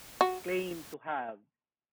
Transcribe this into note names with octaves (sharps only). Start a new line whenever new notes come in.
F#4